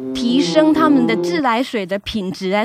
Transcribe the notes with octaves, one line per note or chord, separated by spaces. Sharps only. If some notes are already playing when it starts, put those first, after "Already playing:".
Already playing: C3
F3
E3
C3
E3
F3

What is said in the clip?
提升他们的自来水的品质啊！